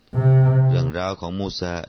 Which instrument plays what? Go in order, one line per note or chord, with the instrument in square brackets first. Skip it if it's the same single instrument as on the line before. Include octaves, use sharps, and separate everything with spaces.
[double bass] C3